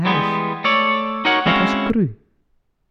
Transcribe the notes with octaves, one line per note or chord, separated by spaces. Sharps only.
E3 G3 G#3 B3
A3 A4 C#5 D5
D#4 F#4 A#4 C#5 F#5
G#3 C4 C#4 E4 F#4 F5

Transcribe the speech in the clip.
huis. Dat was cru.